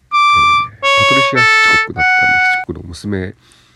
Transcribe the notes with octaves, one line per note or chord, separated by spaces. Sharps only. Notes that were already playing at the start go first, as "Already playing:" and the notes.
D6
C#5
A4
F#5